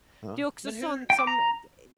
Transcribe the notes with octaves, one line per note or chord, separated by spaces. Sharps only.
G5
D6
A#5